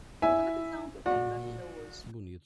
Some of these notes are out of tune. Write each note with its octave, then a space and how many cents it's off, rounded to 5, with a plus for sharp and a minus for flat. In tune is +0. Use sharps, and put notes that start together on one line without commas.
E4 +0 E5 +0 G#5 +0
F#4 -35 D5 +0